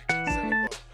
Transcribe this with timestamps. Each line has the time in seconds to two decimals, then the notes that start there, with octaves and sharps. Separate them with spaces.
0.09 E3 F#5
0.27 D4 A5
0.43 A3
0.52 A5